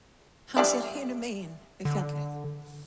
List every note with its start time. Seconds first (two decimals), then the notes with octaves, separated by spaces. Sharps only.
0.57 G3 D4 E4
1.85 D3